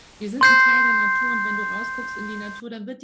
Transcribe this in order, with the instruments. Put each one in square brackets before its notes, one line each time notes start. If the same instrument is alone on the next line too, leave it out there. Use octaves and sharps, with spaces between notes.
[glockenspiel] C6 G6 C7